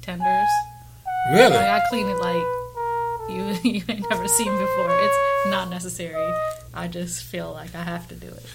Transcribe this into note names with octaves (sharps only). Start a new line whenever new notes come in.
G#5
F#5
F5
B4
A#4
A4
A#4
C5
C#5
D#5